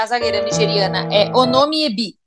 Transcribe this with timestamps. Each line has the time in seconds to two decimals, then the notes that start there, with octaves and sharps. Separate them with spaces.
0.21 A#3 D5
0.51 E3
0.82 A#3
1.13 A2
1.44 C3 E5